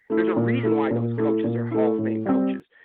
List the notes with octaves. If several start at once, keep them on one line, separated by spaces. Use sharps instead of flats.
A3 E4
A#2
A3 E4
A#2
A3 E4
A#2
A3 E4
A2
G3 C4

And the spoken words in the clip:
There's a reason why those coaches are Hall of Fame coaches.